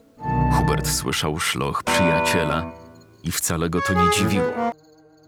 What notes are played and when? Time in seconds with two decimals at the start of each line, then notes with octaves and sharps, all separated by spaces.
0.19 B1 D3 D#3 A5
1.87 E2 G3 B4
3.76 C#5
3.95 G#4
4.16 A2
4.34 B3
4.55 A#3